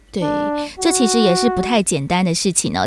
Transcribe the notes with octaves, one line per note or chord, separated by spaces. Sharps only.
D4
F#4